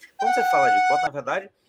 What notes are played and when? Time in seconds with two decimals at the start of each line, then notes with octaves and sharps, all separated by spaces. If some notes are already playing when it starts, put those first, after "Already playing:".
0.19 G5
0.25 F#5